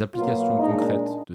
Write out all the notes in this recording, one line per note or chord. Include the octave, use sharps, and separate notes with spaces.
B2 F#3 A#3 F4
A#2 G#3 D4 D#4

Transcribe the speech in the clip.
applications concrètes de